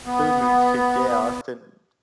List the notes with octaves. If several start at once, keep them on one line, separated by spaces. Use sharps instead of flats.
B3